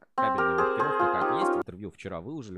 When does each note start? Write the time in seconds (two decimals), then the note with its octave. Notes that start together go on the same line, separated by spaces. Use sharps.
0.18 C4
0.38 G4 A#4
0.58 G#4 C5
0.80 G#4 C5
0.99 F4 G#4
1.21 D#4 G4
1.41 C#4 F4